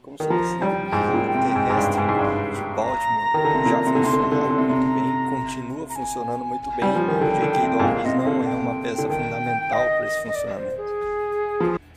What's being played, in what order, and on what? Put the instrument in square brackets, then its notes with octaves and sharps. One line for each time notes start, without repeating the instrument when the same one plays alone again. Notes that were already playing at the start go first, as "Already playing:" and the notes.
[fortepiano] D#3
[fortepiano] F3 [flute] A#5
[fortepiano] G3 [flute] G5
[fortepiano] G#2
A#2
C3
G#2
G#2
G2
G#2
G#2
[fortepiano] G2 [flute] G5
[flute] A#5
[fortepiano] D#3
D3
C3
A#2
C3
D3
[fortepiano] C3 [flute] C6
[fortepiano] D3
C3
D3
C3
D3
C3
[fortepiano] C3 [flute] A#5
[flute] A#5
G#5
[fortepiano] G3
F3
D#3
[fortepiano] D3 [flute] G5
[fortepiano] D3
C3
G#2
[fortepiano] A#2 [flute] F5
[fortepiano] C3 [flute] D#5
[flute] D#5
[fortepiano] D3 [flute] F5
[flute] G5
[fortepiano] D3
[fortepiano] D#3 [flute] G5
[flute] D#5
D#5
D5
C5
G#4
[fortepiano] F3